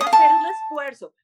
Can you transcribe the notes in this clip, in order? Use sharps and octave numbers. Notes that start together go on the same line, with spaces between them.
D#6
F5
A5